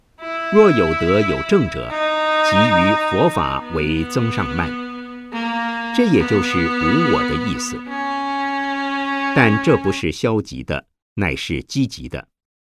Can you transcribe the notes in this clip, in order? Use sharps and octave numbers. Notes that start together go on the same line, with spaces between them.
E4
D#4
B3
A#3
B3
C#4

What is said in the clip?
若有德有正者。即于佛法为增上慢，这也就是无我的意思。但这不是消极的，乃是积极的。